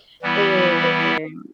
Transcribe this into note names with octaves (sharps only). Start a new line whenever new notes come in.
E3 G3 B3 E4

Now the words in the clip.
E,